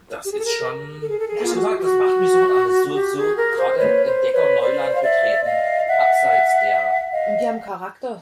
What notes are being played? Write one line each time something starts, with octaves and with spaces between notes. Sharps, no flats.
G4
G#4
A4
A#4
A4
G#4
A4
G#4
F4
F#4
G4
F#4
G4
G#4
A#4
C5
B4 C#5
C5
B4 C#5
C5 D5
F5
D5 E5
D#5 F5
E5 F#5
D#5 F5